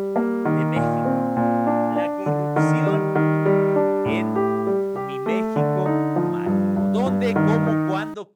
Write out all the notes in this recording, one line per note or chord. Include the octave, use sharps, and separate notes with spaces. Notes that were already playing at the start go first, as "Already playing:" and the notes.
Already playing: G3
A#3
D#3
A#2
C4
A#2
D4
D4
D3
D#3
G3
D#3
G3
D4
A2
G4
G3
G4
A3
D3
D#4
F3
G2
G2
G2
D#3
D#4